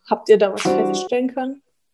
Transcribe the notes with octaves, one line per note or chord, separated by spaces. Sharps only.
E3 G3 D4 F#4 C5